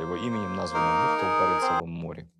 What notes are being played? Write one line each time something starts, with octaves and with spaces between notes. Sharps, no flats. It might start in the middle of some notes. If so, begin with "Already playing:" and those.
Already playing: A#3 C5
A#3
D#4 A#4
G#4
C4 C5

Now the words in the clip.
Его именем названа бухта в Баренцевом море.